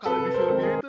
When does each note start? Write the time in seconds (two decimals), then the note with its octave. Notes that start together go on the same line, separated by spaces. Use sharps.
0.06 C3 A4 B4
0.34 A#4 C5
0.48 D#3 G#3 C4
0.63 G#4 A#4